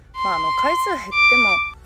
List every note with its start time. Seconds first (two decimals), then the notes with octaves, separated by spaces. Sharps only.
0.16 C6
1.14 D6